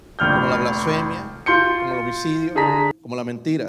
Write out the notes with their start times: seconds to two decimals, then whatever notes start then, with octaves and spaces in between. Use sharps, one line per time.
0.19 F1 A#1 F6 G6
1.46 F4 C6 G6 C#7
2.55 D3 G#4 A5 A#5 B6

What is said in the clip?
como la blasfemia, como el homicidio, como la mentira.